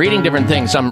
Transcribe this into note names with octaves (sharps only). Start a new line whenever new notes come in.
C#3
G#2
F#2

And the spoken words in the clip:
reading different things. I'm